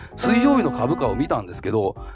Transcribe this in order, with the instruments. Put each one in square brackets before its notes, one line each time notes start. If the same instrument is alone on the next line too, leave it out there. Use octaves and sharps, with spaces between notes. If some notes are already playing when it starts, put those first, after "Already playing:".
[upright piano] B3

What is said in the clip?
水曜日の株価を見たんですけど、